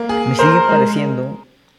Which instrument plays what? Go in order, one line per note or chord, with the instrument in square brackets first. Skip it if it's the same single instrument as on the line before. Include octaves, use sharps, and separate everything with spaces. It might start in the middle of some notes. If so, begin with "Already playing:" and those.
Already playing: [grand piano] A#3
G#4
[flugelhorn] A#4 [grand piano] C5
[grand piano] G#3